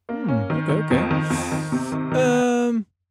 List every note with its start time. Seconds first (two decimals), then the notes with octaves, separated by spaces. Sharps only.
0.09 A#3
0.28 C#4
0.50 D#3
0.69 D#3
0.91 F2
1.11 D#3
1.30 F2
1.52 D#3
1.72 C3
1.92 D#3
2.12 D#3